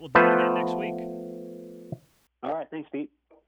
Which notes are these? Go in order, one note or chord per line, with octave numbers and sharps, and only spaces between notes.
F3 A3 B3 B4 C5